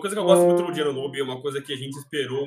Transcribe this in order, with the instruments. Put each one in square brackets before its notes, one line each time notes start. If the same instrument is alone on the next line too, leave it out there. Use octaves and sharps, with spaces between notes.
[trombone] F3